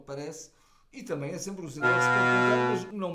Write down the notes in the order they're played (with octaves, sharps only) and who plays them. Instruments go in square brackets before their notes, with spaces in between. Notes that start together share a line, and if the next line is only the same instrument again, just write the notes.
[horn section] B2 [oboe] F5